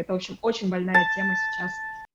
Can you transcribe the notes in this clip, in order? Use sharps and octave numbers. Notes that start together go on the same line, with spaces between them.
A5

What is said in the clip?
Это, в общем, очень больная тема сейчас.